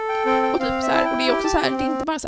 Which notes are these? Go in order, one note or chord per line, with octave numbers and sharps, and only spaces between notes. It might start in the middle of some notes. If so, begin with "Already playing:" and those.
Already playing: A4
G5
C4 G5
G5
C4 F5
E5
E4 A5
G5
G4 G5
A5
C4 G5
G5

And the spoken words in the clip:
Och typ så här, och det är också så här, det är inte bara så